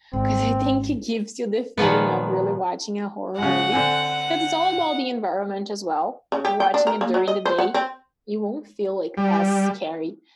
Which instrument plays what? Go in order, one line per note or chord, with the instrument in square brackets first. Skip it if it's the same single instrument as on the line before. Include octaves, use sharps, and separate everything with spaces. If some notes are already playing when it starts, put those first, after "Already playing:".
[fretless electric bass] G#1 [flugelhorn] C4
[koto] A#2 D#3 F3 B3
[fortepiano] C#3 F3 G#3 [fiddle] F#5
[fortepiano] D3 C4 G#5
[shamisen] C#3
G4
G5
D4
A#4
A#3
F#3
D#5
C5
F#5
C4
[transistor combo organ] G3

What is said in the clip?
Because I think it gives you the feeling of really watching a horror movie. Because it's all about the environment as well. If you're watching it during the day, you won't feel like as scary